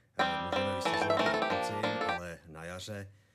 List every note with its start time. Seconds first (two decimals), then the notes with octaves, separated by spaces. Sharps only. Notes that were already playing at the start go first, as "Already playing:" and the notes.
0.19 G3 C4 G5
0.52 G3 C4
0.85 E3 A3
0.93 A5
1.01 G5
1.10 E5
1.17 E3 A3 C4
1.26 A#4
1.34 A4
1.42 G4
1.50 F3 A#3 D4
1.83 F3 A#3 D4
2.01 A4
2.09 G4